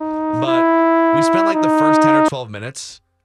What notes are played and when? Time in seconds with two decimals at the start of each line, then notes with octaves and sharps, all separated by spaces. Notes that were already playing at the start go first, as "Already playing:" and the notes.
Already playing: D#4
0.47 E4
1.54 D#4